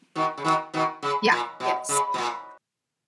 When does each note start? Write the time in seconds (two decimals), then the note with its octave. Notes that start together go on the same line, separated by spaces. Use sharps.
0.15 B2 D#3
0.38 C#3
0.44 B2 D#3
0.74 B2 D#3
1.03 C#3
1.32 A#2
1.60 B2
1.89 C#3
2.14 B2
2.18 A#2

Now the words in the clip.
Yeah. Yes.